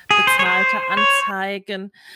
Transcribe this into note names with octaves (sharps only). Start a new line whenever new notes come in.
G#4
C5
C#5
C5
C#5